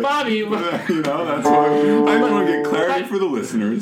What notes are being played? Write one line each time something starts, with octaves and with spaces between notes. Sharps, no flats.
D3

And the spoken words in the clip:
Bobby, you know, that's why I just want to get clarity but- for the listeners.